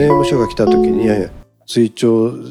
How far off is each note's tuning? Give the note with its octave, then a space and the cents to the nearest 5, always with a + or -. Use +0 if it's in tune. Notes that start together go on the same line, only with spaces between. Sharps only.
F4 +0 C#5 -10 B5 +0
A3 -25 F#4 -25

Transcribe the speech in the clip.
税務署が来た時に追徴